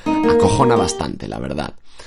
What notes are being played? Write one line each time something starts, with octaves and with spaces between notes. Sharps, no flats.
D#4
A#3
D#4
A#3
G4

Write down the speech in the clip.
acojona bastante, la verdad.